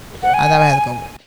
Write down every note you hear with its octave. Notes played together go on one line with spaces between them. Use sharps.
F#5
G#5